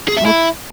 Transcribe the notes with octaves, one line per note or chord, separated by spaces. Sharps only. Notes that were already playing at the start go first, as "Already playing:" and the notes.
G#4
E5
E4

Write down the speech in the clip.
Mutta